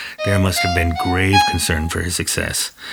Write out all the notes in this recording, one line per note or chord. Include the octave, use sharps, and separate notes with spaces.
D#5
F5
F#5
G#5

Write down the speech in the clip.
there must have been grave concern for his success,